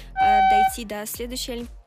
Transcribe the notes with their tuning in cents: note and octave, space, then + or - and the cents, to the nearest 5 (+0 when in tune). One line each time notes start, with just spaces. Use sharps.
G5 -40